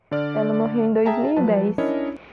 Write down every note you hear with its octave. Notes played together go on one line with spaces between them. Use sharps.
D3 D5 F6
G#4 E5 G5 A5 A#5
F3 F#3 B4 A5
C#4 D4 E4 A#4 C#5 D#5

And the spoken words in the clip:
Ela morreu em 2010.